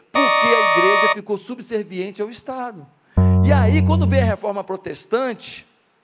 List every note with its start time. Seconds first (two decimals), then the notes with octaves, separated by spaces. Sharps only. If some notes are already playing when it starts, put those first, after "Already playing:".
0.15 D5 D#5 A#5 C#6
3.17 F#2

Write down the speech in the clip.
Porque a igreja ficou subserviente ao Estado. E aí, quando veio a reforma protestante,